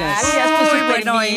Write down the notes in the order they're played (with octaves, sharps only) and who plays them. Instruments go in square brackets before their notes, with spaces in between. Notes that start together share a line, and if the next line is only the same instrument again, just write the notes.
[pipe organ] D#4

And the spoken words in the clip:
Gracias, pues Uy, bueno, bien.